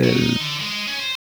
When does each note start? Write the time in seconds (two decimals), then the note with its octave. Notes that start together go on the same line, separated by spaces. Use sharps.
0.04 F#3
0.16 D#4
0.40 D3
0.60 G#3
0.88 C#4
1.00 C5